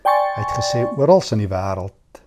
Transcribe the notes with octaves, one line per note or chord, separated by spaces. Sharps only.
D5 G5 G#5 C6 C#6 A6